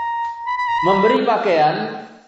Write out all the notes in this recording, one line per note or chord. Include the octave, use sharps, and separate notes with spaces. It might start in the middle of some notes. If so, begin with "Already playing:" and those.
Already playing: A#5
B5
B5
A#5
B5